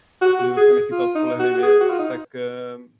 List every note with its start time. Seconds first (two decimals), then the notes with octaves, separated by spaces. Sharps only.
0.21 F#4
0.39 F#4
0.57 G#4
0.92 F4
1.15 D#4
1.40 F#4
1.55 F#4
1.63 G#4
1.81 F#4
1.90 F4
1.99 D#4